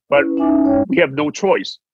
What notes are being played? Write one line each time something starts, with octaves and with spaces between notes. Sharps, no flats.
C#4 E4 B4
C#4 D#4 E5 G#5 D6
G2 G#3 C#5 G5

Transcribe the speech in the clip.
But we have no choice